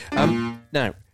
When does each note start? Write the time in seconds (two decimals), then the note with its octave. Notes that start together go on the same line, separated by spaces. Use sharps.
0.12 D4
0.17 G#2
0.23 A#2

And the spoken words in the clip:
Um, now,